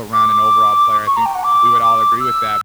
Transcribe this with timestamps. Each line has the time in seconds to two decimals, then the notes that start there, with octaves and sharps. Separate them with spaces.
0.12 D6
1.06 C#6
1.16 A#5
1.25 G5
1.34 F#5
1.43 D6
1.81 D6
2.19 E6